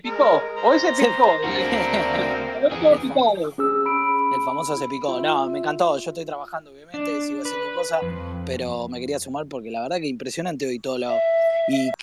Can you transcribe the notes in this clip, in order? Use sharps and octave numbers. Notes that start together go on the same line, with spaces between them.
G#3 A#4
C5 A#5
A#3 C4 D4 F#4 A#4
E3 G#4
C#4 G#4 E6
B5 D7
F4 E5
D4
B4
F2
E5